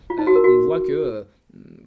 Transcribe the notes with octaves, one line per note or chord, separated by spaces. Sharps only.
F4
D#4
F#4
A#4
F#4